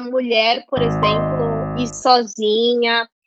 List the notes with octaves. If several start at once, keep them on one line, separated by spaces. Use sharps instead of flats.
G#1
D#5 C6